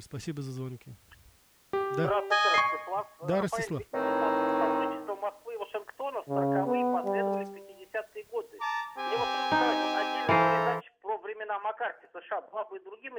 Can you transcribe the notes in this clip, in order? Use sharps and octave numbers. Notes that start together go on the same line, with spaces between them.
G4
D#5 G#5
C#6 C7
A2 D#3 E3 C4 D#4
C#3
B3
G3
A5 A#5 D6
C4 G4 G#5
D#4
E3 A4 C5 F5 A#5